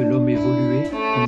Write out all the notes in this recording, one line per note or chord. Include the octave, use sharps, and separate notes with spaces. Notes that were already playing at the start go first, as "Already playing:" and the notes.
Already playing: D4
E4
A3 C#4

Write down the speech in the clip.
l'homme évoluait, qu'on